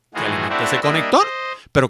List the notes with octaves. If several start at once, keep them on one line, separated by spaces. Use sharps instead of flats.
A2 D#3 E3 F4 F#4 G#4
A3 C4 D4 E4 F#4 G4
G3 A#3 D4 D#5 E5
C5 D#5